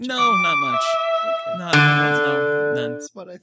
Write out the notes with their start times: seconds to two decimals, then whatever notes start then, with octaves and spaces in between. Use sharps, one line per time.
0.18 D6
0.73 E5
1.73 D3